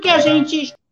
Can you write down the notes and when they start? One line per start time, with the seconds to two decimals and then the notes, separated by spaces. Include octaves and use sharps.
0.04 G#3
0.10 G3
0.15 G#2
0.21 F2
0.26 C#3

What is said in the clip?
que a gente